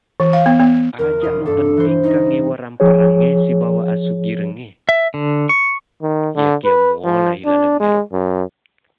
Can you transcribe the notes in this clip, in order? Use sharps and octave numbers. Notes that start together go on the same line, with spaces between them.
E3
F5
B3
B3
E2 A#4
E1 F4 D#6
G2 D4 A4
E3 C5
D#4
F3 G#4 C#5
E5
D3
C#6
D#3
D3
B4
F3
D4
G#3
F#2